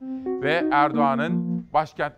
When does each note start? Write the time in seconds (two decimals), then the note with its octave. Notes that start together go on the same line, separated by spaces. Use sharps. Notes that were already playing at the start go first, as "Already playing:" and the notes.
Already playing: C4
0.26 F#4
0.61 D#4
0.94 A#3
1.28 F3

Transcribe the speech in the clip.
Ve Erdoğan'ın başkent